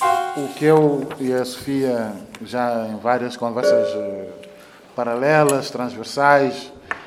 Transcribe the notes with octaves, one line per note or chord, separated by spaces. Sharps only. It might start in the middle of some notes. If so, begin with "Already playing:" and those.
F#4 F5 G5 C6
G#4 C5 D5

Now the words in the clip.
o que eu e a Sofia, já em várias conversas uh, paralelas, transversais,